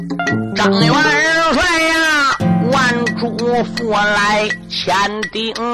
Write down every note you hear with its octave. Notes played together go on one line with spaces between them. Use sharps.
F5
A2
G3
G3
D#3
C#4
A4
A2 D#3 F3